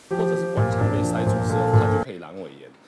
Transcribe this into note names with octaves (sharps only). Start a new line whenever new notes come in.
F3 G4
F3
A#2
A#2 D4
F3
C5
A#2
A#2 A4
A#2